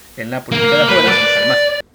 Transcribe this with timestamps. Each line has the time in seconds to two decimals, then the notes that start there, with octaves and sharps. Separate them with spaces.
0.52 A#3
0.89 B4
1.08 D5